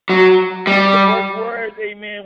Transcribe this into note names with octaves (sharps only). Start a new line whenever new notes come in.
F#3
G3